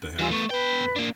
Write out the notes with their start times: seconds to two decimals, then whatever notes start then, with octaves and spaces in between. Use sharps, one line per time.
0.19 E3 G3 E4 F4 G#5
0.31 A3 B3 C#6
0.50 B3 B4 G5
0.96 A#3 D4